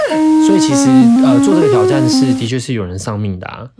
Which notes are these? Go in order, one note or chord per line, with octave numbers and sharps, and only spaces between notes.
D#4
C#4
C4
A#3
C4
C#4
D#4
G#4
F#4
D#4
C4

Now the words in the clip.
所以其实呃，做这个挑战是的确是有人丧命的啊。